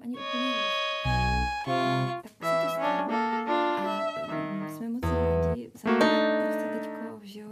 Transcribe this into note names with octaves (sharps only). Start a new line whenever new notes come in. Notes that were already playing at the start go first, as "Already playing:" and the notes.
C#5 D#5
B1 G#5
C3 F4 C#6
E3 E5
C#4 D4
A#3 A4
D4 F4
E5
D#3
E2
A3 A#3 F#4
A3 D4 D#4